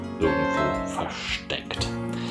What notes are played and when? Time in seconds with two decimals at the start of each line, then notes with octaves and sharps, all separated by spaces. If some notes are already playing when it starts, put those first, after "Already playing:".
0.23 C#4 C5 C#5 A5
0.54 D#4 E5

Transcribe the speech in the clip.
irgendwo versteckt.